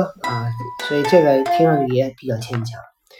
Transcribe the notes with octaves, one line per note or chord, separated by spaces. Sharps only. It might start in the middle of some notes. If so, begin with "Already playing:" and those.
B5
B4
A4
F4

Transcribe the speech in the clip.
啊，所以这个听上去也比较牵强。